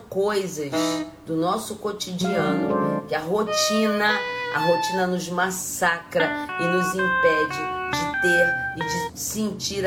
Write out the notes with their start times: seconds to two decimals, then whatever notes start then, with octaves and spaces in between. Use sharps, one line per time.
0.72 E3 D#4
2.21 F#3 G#3 F5
2.35 D#3 D5
2.47 F#3 C#4 D4
2.68 G#3 A4 C5 D5
2.82 D#3
3.48 D#5
4.07 B4
4.58 A5
6.20 D4
6.49 F#4
6.99 C5
7.51 F#4
7.93 D4
8.14 G5
8.81 A#4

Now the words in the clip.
coisas do nosso cotidiano, que a rotina, a rotina nos massacra e nos impede de ter e de sentir